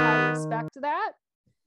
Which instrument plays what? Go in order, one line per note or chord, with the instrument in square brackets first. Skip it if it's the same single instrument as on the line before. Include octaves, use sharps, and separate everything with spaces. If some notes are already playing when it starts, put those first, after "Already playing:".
Already playing: [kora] D#3 [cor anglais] B3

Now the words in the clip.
I respect that